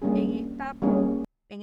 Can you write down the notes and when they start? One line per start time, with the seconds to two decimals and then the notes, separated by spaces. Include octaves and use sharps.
0.02 G3 A#3 C#4 G#4
0.82 G3 A#3 C#4 G#4